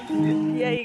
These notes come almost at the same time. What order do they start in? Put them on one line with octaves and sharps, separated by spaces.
D#4 G#3 D#3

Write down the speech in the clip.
Luzia. E aí,